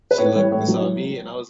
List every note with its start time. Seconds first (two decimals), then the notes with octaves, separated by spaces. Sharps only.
0.11 B4
0.18 A2 C#5
0.35 E3 G3 C#5
0.51 A2 C#5
0.68 F#3